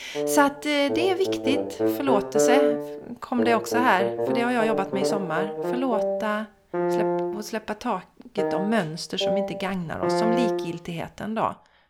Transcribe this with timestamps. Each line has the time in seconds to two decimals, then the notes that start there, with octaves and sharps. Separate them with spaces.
0.15 D3
0.89 A2
0.97 A#2
1.25 A2
1.44 A2
1.52 G2
1.79 A2
2.07 C3
2.35 D3
3.38 A2
3.44 A#2
3.71 A2
3.99 A#2
4.18 A#2
4.27 C3
4.60 D#3
4.67 D3
4.93 C3
5.01 D3
5.09 D#3
5.36 D#3
5.57 D#3
5.63 F3
5.91 G3
6.74 F3
8.38 D#3
9.21 G3
10.03 F3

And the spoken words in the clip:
Så att eh, det är viktigt, förlåtelse kom det också här, för det har jag jobbat med i sommar. Förlåta släpp, och släppa taget om mönster som inte gagnar oss, som likgiltigheten då.